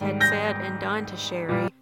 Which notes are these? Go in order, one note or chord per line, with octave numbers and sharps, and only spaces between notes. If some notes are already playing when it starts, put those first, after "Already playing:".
Already playing: G#2 D#3 G3
G6 A#6
A#2 G3